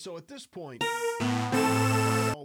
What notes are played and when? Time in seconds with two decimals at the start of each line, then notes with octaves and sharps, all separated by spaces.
0.81 A#4 A#5
1.20 A2 B3
1.52 A2 C4 A4 E7